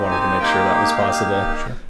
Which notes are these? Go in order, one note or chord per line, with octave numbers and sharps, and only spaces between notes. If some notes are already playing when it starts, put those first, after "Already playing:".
Already playing: C4 D#4 G4
G#5
A#3 D#4 G4 G5
A#3 D#4 G4 F5